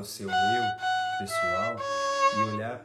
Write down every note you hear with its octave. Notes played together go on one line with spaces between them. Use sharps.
F#5
F#5
E5
C#5